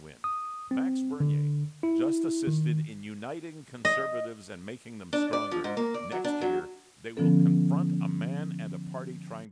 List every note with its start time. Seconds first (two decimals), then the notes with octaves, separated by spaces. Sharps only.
0.24 D#6
0.71 C4
1.20 D3
1.83 E4
2.47 D#3
3.85 D#5
5.13 D4
5.33 D5
5.51 F3
5.64 G#2
5.77 A#3
5.94 D5
6.12 F#3
6.24 D4
6.41 F#3
7.17 D3 F3 B3 C#4 A4